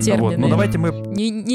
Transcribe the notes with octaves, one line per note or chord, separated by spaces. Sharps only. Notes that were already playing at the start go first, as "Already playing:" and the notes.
Already playing: A2
A2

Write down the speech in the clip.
термины. Ну давайте мы